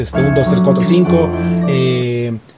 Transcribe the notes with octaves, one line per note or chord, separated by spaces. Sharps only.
F1 A3 E5 F6 G#6 C#7
F#3 C#4 D4
E3
F2 A4 F#5 D7
E4 G6 D7
D5 A#6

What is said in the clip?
este, 1, 2, 3, 4, 5, eh,